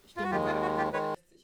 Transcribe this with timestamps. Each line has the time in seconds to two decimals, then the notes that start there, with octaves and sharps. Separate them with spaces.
0.16 F4
0.24 F#4
0.31 D#2 D#3 G#3 F4 G4
0.46 F4
0.62 F#4
0.77 F4 G4
0.93 D#3 G#3 B4 C#5